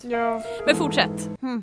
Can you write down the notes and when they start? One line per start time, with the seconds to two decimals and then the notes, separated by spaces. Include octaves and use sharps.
0.13 F5
0.24 E5
0.44 A#4
0.59 G#4
0.66 G#2 E3 A4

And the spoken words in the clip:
Ja. Men fortsätt.